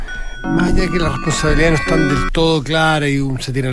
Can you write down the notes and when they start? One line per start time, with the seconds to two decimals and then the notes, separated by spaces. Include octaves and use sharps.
0.08 F#6
0.44 C#3 F#3 A#3 C#4 E4
0.80 D6
0.91 D6
1.03 C#6
1.15 D6
1.26 A#6 C#7
1.39 G6
1.50 A#6
1.62 B6
1.74 B6 D7
1.86 F#3 C#4 F#4 C#5 G6
1.98 F#6
2.10 E6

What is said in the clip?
más allá de que las responsabilidades no están del todo claras y un, se tiran